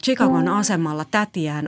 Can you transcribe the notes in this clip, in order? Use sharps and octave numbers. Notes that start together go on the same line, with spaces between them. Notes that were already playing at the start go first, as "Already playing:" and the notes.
C4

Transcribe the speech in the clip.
Chicagon asemalla tätiään